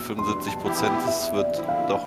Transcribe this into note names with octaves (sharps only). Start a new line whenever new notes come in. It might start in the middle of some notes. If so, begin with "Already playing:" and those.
Already playing: E6
G2 C6
A5
E3 B3 E4 G4
G5
E2 E5
D5
D3 F3 C4 E4
F5